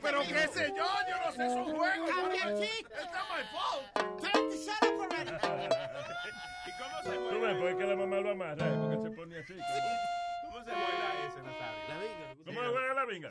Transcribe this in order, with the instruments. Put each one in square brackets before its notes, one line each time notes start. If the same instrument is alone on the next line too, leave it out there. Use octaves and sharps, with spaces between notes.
[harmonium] F3
G#2
G4
F#5
B3
D#4
E4
F#4
G#3
[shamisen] F#3 G#3
D#4 A4 C5
E4 G#4 A#4
F4
F3 G3
E5
[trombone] F#4 [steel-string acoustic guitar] B4 D5
[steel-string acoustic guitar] D#3 F3 C5 [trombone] A3
[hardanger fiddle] F5
F4 F#4
D#4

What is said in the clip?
Pero qué sé yo, yo no sé esos juegos. Cambia el chiste. It's not my fault. Tell him to shut up already. ¿Y cómo se juega? Tú ves, porque es que la mamá lo amarra, ¿eh? porque él se pone así. Como... ¿Cómo se juega ese, Nazario? La vinga. ¿Cómo se juega la binga?